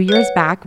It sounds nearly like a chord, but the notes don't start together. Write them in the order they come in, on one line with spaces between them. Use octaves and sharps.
B4 C#5 F#5